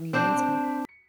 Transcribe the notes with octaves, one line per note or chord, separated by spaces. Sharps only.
C4 D4 C5